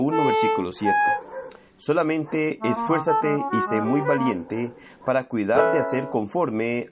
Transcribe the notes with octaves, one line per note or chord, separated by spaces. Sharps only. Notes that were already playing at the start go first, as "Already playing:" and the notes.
A4
G#5
A3
A#3
D#3
A4
G#3
C#4
F#4
G#3
G4
B4
A#3
C#4 A4 B4 E5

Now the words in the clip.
1 versículo 7. Solamente esfuérzate y sé muy valiente para cuidar de hacer conforme